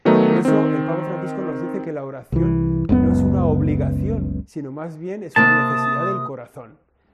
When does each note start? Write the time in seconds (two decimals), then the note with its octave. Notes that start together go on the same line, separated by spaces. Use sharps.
0.05 D#3 F#3 A3 B3 D#4
0.45 D#3 C4
2.32 C2 E3
2.89 F#1 C#2 F#2 B3
5.36 C3 A#3 C4 A5 D#6